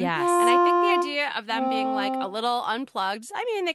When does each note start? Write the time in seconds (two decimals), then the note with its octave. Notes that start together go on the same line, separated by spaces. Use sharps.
0.16 F4
1.52 C4